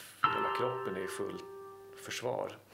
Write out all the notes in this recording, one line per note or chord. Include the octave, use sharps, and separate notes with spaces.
G4 A5 A#5 C6 E6